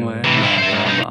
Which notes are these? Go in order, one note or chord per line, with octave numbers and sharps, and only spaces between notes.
C3 E3
F3 E4
C5 E5
G#2
B1 D#4